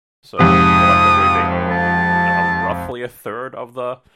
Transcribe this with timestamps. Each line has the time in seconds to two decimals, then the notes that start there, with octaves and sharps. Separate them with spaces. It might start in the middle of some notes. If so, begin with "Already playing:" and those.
0.39 F2 G#2 C3 D#6
1.71 A5